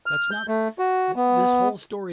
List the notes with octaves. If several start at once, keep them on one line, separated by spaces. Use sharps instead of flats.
F6
G6
A3
F#4
B3